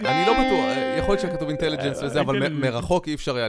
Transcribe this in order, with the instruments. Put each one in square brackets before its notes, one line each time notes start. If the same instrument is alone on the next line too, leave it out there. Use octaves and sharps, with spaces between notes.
[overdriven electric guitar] C5 G5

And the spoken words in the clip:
אני לא בטוח, אה, יכול להיות שהיה כתוב intelligence וזה, אבל מרחוק אי אפשר היה